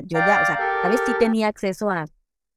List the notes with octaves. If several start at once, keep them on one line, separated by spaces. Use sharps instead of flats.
D5 F5 G5 A#5
G4 A4 A#4